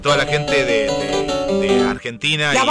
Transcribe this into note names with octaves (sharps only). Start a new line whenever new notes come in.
D3 B4 D5
D3
C#4 A4 C#5
C#4
D3 B4
C#5
D3 G4 B4
C#4 F#4 A4
G3
B2 G4
A4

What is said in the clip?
toda la gente de, de, Argentina